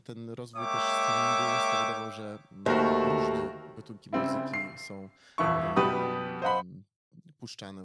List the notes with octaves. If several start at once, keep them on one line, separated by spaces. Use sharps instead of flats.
G#3 A#3 C#5 E5 G5 D6
D#2 A3 F#4 A#4 C5
C#3 G3 C4 E4
C7
D#1 F2 E3 E4 C#6
B2 G3 G4 B4 D#6
C5 D#5 F#5 B5